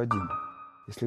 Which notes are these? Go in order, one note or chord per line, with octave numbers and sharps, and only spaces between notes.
D6
E6
D#6